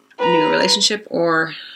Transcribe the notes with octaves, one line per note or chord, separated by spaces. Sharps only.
B4 A#5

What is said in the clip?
new relationship or